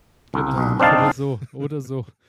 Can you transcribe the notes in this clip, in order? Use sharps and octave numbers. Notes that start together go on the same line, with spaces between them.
C2
B1
C4 D4 D#4 F5 A5